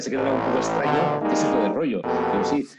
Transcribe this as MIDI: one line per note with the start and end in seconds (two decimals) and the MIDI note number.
0.14 0.79 33
0.81 1.16 33
0.81 1.16 39
0.81 1.16 47
0.81 1.16 50
1.21 1.73 55
1.21 1.73 56
1.21 1.73 58
1.21 1.73 63
2.04 2.55 41
2.04 2.55 47
2.04 2.55 58
2.04 2.55 59
2.04 2.55 67
2.04 2.55 69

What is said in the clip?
se queda un poco extraño, ¿qué es eso de rollo? Digo, sí,